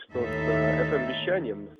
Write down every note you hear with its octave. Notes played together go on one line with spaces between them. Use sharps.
D#2 A2 D#4 A4 E5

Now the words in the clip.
что с FM-вещанием, э,